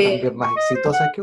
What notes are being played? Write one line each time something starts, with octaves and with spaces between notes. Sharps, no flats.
C#6
D#5
C5
F#5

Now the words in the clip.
Eh, también más exitosas que